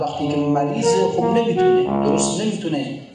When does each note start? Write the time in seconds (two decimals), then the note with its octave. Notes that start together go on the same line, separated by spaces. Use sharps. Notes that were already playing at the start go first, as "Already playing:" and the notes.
0.20 D3
0.82 A#4
1.20 A#3
1.56 F#4
1.86 C#2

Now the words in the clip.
وقتی که مریضه خب نمی‌تونه درست نمی‌تونه